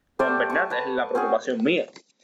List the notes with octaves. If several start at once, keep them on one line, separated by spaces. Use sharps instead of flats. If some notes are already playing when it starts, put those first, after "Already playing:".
G3 A3 C5 D5
G#5 C#6
B4 A5
C4 C#4 F#4 G#4